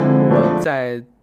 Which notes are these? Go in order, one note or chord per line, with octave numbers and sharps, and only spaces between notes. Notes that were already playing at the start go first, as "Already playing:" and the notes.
Already playing: D3 F3 G#3 C4 E4
F3 A3 D4